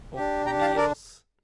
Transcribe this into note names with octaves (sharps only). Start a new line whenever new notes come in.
D4 G4
D4 G4 G5 A#5
F5 A5
D4 A#4 D5